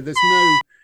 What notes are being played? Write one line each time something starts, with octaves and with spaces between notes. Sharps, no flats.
B5